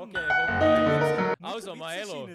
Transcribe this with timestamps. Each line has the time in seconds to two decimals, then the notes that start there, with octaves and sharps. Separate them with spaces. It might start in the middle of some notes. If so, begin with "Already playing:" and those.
0.15 F#6
0.30 F#5
0.48 F#1
0.61 D#4
0.75 D#4
0.86 D3
1.01 A#4
1.18 F#3